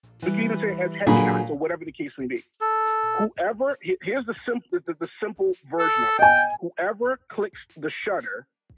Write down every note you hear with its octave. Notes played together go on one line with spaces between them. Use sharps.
E3 G3
A#2 D3 F#3 G#4 B5
A4
A4
D#5 G5 G#5